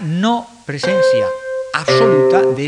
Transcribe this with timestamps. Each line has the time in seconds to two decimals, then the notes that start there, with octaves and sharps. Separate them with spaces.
0.83 C5
1.88 C3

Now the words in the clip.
no presencia absoluta de